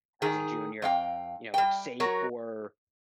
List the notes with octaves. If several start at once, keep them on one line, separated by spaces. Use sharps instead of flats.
D#3 G#4
F2 F5 G5
G3 G5
F#3 F#4 A#4